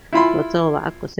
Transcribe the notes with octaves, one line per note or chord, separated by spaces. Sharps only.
E4 F4 B5 C6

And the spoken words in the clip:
to cilvēku, kas